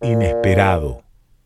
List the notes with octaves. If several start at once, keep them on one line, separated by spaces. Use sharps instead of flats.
A#2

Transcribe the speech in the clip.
inesperado.